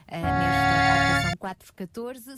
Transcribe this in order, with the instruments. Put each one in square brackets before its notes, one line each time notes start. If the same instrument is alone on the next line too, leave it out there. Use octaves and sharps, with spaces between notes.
[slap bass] D1 E2 [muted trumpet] C#4 [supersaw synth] F5 A6 C#7 [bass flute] F#5